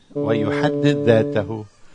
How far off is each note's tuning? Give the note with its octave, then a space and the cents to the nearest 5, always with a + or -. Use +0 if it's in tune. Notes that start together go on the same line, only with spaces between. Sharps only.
D3 -30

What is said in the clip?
ويحدد ذاته